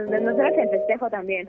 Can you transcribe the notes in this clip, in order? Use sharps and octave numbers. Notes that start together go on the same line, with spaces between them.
C3 F#3 A#3 D#5
D5
D#5